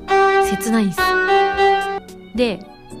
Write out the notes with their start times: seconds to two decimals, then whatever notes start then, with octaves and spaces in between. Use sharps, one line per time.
0.09 G4
0.98 F#4
1.28 G4
1.58 G4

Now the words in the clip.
切ないんです。で